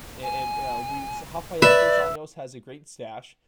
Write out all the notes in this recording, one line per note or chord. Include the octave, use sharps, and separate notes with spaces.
G#5
B4 D5 E5